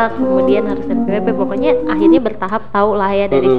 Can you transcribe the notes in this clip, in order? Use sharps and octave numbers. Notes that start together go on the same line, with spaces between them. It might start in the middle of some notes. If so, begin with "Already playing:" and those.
C4
A#4
C#4
A#3
F#3
C4
C4
B4
D#4
E4